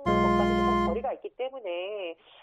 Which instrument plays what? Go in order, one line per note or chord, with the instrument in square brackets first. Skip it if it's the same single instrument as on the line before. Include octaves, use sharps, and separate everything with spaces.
[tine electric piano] B1 G#3 [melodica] F4 C6